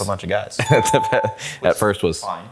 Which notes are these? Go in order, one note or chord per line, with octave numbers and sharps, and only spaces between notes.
A5